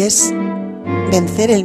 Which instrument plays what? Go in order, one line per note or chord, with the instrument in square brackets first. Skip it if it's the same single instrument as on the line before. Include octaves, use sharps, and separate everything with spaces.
[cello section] G3 A#3 E4
G2 F3 A#3 C#4 F4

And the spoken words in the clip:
es vencer el